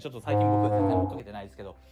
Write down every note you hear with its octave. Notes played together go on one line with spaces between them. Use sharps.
G#2
G#2
G2
F#2